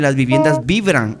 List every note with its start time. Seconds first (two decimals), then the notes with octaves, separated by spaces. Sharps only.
0.32 D#4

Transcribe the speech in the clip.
las viviendas vibran.